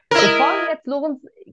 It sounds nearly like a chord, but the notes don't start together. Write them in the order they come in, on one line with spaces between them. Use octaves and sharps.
A#4 E4 D#5